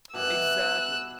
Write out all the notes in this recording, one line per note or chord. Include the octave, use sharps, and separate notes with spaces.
B2 E3 G3 E6 F#6